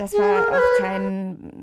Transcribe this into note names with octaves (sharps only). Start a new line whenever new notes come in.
G#4
A#4
C#5
B4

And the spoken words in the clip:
das war auch kein,